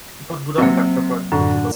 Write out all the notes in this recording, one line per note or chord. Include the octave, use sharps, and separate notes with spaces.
C3 F#3 A#3
F#2 A2 D3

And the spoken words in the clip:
i podbudowę, Tak. tak, dokładnie, podbudowę.